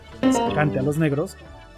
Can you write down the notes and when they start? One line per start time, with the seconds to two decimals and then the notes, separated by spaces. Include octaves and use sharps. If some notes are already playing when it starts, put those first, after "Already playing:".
0.23 C4
0.35 A#3
0.46 G2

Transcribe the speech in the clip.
les encante a los negros.